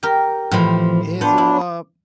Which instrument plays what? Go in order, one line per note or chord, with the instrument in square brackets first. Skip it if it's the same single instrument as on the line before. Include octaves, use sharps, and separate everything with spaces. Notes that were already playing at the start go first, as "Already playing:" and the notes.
[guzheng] G4 A#4
[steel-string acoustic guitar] F2 E3 F3 [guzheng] A2
[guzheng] B3 C5 [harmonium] D4 [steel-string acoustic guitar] F4
[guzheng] E4